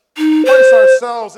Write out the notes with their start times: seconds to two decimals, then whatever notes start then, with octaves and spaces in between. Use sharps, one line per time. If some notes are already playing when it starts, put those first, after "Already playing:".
0.18 D#4
0.45 C5